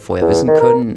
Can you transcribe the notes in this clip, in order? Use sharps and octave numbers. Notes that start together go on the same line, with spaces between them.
E2
D#3
A#4